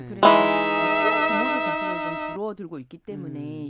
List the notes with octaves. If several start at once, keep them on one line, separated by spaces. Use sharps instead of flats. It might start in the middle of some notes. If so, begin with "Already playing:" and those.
E3 G#3 D#4 E5